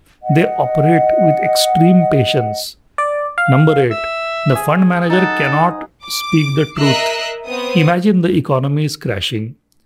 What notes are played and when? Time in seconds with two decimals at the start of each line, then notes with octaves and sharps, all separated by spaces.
0.23 D#5 F#5
2.98 D5
3.38 F5
3.91 E5
4.55 G#4
5.10 D#4 A4 F#5
6.04 D6
6.77 A#4 D#5 E5 E6 F#6 C7
7.47 B3 C4 D#6